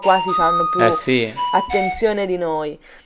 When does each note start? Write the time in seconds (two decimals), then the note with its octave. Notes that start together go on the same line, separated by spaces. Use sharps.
0.03 A#5
0.28 D#6
1.36 B5
1.70 F#5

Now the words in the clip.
Quasi hanno più eh sì. attenzione di noi.